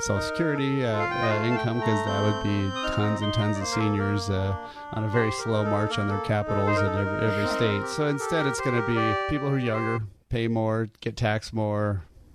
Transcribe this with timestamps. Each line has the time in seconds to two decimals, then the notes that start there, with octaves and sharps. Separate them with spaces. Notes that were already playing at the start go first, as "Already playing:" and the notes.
Already playing: A#4
0.15 D#4
0.53 A4
0.92 F4
0.99 F5
1.11 G5
1.22 D#5
1.30 A3 F5
1.51 A5
1.55 G5
1.68 A3
1.81 A#5
2.06 C4 G6
2.45 C4
2.76 D#6
2.83 D#4 F6
3.02 A#5
3.21 D#4 C6
3.41 A#5
3.55 D5
3.60 A#3 C5
3.72 A#4
3.79 A4
3.98 A#3 A#4
4.36 D4
4.75 D4
5.13 G4 C5
5.39 A#4
5.52 D#4
5.64 A4
5.89 A#3 A#4
6.09 A4
6.28 D#4
6.48 A4
6.66 D#4 C5
6.76 A#4
6.86 A4
6.96 A#4
7.05 D#4
7.43 C4
7.81 G4
8.19 G4 A4
8.38 A#4
8.58 G4 C5
8.77 A#4
8.96 G4 D5
9.34 G4
9.67 D5
9.72 G4 C5